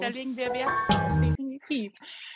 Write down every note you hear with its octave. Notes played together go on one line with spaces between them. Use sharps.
B4 F#5
C#6 G6 A6
G2 E3 G3 G#5 G6
E2 D#3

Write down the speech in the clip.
da legen wir Wert drauf, definitiv.